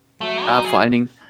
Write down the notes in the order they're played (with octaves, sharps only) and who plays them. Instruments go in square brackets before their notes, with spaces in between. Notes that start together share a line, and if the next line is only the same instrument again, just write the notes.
[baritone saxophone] F#3 [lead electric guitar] A3
[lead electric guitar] E4
D#4
G#4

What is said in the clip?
Ja, vor allen Dingen,